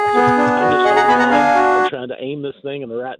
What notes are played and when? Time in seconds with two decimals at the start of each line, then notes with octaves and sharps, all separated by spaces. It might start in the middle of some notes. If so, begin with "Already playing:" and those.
Already playing: G#4
0.14 B3
0.37 D4
0.61 F#4
0.84 G#4 D#5 F#5
0.96 F#5 A#5
1.08 B3 G#5 B5
1.19 F#5 A#5
1.31 D4 F5 G#5
1.55 F#4